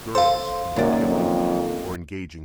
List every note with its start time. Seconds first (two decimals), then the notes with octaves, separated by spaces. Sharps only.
0.15 A4 C5 F5 C6
0.76 C#2 F#2 D#3 F#3 A#3 D5
1.10 F2